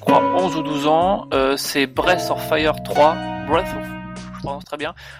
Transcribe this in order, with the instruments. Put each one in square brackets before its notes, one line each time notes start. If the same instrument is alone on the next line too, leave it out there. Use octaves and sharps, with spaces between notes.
[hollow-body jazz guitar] C#4 B4
[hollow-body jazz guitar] B1 E4 A4 [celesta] D#5 F5
[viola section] D#4 [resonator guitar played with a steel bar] F#5